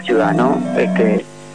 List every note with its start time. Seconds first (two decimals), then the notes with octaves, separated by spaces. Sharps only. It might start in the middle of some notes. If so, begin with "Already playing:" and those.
Already playing: F#3
0.08 D4 F5
0.20 E3 E5
0.33 F5
0.39 B3
0.53 B3 E5
0.65 F#3 D5
0.75 D#5
0.83 B3
0.97 G#3 D#5